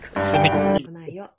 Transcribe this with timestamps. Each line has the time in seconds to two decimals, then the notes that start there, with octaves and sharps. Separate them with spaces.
0.16 G2
0.34 G5
0.52 D3 G3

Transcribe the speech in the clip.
詰めそう怖くないよ。